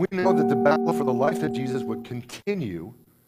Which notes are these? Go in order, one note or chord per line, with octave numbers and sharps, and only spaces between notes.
G3 A#3 G4 F#5 G5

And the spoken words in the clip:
we know that the battle for the life of Jesus would continue.